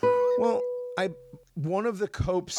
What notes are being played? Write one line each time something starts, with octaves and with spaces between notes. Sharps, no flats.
B4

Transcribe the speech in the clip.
well, I one of the copes.